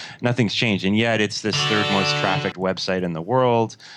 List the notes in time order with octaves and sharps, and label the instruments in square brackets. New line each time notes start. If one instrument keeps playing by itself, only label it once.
[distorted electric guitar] D3 [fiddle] F#4 A4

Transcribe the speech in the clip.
nothing's changed, and yet it's this third most trafficked website in the world.